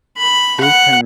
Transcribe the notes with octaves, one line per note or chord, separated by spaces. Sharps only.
B5
F#5